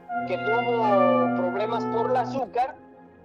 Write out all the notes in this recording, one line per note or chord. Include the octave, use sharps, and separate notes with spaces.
B2 B3 F5
D5
F5
B2 B3 A4